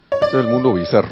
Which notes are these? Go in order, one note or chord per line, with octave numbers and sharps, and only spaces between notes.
C#5
D5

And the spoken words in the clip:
Este es el mundo bizarro.